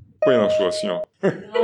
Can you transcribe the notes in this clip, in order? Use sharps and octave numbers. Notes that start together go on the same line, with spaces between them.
D#5